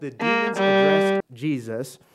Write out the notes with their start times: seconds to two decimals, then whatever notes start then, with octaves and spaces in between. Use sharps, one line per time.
0.21 A#3
0.57 G3